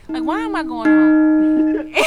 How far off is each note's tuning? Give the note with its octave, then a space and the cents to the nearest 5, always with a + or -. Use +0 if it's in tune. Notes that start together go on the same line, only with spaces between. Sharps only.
D#4 +40
D#4 -5